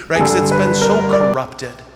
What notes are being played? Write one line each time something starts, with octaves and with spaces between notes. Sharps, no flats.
G#4
G2 D3 G3 A4
B4
A#4
D5